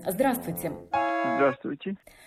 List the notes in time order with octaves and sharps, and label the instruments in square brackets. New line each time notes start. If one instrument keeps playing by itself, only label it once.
[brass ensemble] F2
[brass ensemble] E4 [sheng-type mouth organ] C#5 [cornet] F5 [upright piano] G#5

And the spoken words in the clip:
Здравствуйте. Здравствуйте.